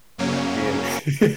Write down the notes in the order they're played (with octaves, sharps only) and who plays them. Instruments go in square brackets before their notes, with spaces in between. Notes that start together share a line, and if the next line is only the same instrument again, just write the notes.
[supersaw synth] F#2 C#3 F#3 A#3 C#4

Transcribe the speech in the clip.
Whatever. And